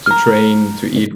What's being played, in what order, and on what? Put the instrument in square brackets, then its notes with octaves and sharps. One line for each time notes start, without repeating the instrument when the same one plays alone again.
[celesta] A#5 F6